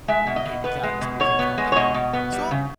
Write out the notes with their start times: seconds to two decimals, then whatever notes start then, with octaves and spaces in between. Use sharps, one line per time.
0.08 G#3 E5
0.27 B2
0.36 D#5
0.45 B2
0.64 B3 B4
0.83 G#3
1.01 B2
1.20 B2 C#5
1.39 B3
1.58 G#3
1.72 C#5
1.76 B2 D#5
1.94 B2
2.13 B3
2.32 G3
2.51 C#3